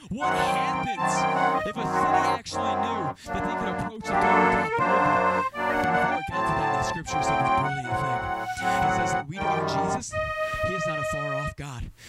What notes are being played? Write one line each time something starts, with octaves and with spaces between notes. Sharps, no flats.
F#2 D#3 F#3 C4 F#5
A5
G5
G5
F#2 D#3 F#3 C4 A5
G5
F#5
D#5
F#2 D#3 F#3 C4
F#4
F#4
F#2 D#3 F#3 C4
F#2 F#3 A#3 D4
F#2 F#3 A#3 D4 A4
G4
A4
A#4
F#2 F#3 A#3 D4 C5
F#2 F#3 A#3 D4 D5
D#5
F#5
F#5
G5
A2 F#3 C4 A5
A2 F#3 C4 G5
G5
G5
F#5
A2 F#3 C4 F#5
A2 F#3 C4
F#2 D#3 G3 G5
D#5